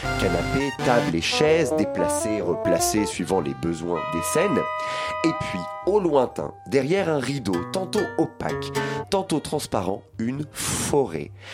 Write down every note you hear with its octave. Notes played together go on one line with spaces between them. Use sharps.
G1 C3 F5
A#5
D3 B3 D4
B3
B2
D#3
C#4
D4
E4
F2
A3
E4
F4
A4
D#5 B5 D#6
B2
A#4 D5
C#3
C#3 A3 D4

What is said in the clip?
canapé, table et chaises, déplacés, replacés suivant les besoins des scènes. Et puis, au lointain, derrière un rideau, tantôt opaque, tantôt transparent, une forêt.